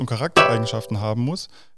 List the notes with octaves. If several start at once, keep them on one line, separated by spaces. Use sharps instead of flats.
G4 B4 C#5 E5